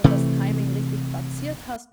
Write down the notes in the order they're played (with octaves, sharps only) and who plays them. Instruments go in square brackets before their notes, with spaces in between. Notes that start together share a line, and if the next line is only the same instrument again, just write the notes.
[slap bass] C3 E3 A3